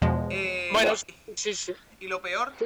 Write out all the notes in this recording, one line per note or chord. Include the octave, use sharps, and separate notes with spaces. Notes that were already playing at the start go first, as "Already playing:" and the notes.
E2 B2 F3 G#3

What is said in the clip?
Eh, Bueno, y, sí, sí. y lo peor.